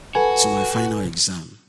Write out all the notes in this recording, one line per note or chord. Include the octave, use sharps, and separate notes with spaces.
F#4 A4 B4 G#5